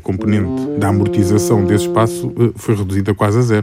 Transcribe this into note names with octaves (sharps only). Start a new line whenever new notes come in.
A2
C3
D3
F3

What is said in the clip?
componente da amortização desse espaço eh, foi reduzida quase a zero.